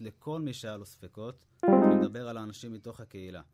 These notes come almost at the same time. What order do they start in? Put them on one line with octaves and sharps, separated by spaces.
F4 G3 C4 G#3 D#4